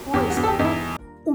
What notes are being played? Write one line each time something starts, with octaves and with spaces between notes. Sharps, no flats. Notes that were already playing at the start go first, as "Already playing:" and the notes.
E2 G4
F#4
E2
A4
G4
E2 D#4
E4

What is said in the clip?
coisa. O